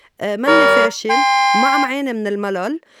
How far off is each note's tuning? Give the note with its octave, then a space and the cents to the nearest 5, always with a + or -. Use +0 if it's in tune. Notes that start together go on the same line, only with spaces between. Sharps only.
G3 +0 A#4 +0 C#5 +45
G5 +40 C6 +0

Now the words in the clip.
مني فاشل ما عم عاني من الملل